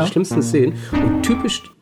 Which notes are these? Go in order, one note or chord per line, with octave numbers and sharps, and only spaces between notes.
A#2
G#1 E2 C4 D4 D#4
D6